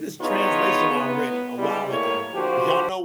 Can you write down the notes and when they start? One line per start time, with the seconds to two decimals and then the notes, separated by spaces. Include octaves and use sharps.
0.21 E3 B3 D#4 F4 G#4 C#5
0.91 B3
1.58 G3 G#3 E4
1.90 A2 A#3 C#5
2.33 D3 F3 F#4 G4 C5